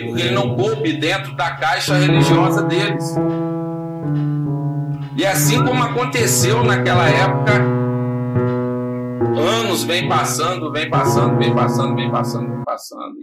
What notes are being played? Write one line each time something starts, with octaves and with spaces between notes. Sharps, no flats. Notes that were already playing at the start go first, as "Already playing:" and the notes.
Already playing: A#2
B2
B2
C#3
B2
C#3
D3
E3
C#3
D3
E3
E3
D3
C#3
D3
C#3
B2
C#3
B2
B2
B2
B2
C#3
B2
B2
A#2
C#3
B2
C#3
A#2
B2
A#2